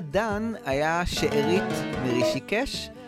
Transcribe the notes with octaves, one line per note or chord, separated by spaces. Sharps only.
G#2
A3
G#2
F#3
D#3
F#2
E4
D#5